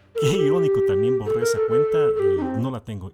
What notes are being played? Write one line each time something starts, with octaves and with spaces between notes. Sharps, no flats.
A#4
A4
G4
A4
A#4
A4
A4
A4
G4
D#4
C4